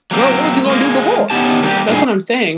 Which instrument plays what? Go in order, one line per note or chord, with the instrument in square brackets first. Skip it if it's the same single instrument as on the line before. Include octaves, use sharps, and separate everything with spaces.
[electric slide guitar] F#3 A#3 C4
G#3 A#3
D#3 B3 C#4 G4 A5
G3 A#3 C4 G4
G2 A#2 D#3 G#4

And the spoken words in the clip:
Girl, what was you going to do before? That's what I'm saying.